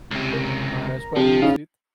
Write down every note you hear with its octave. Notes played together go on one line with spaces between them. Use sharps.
C#2 C3
A#4
C3 F3
C#3 D#4 F5